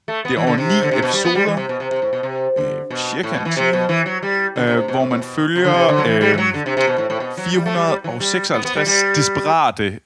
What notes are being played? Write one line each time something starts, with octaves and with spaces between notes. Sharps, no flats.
A3
B3
E3
D3
C3
D3
C3
B2
G3
B3
G3
E3
C3
B2
C3
C3
A2
B2
C3
D3
B2
A2
B2
E3
C3
B2
E3
F#3
G3
D3
C3
C3
B2
A2
A2
B2
C3
D3
C3
D3
F#3
E3
G3
E3
F#3
D3
C3
C3
B2
A2
A2
B2
F#3
G3
A3
G3
G3
E3
F#3
G3
B3
B3
G3
G3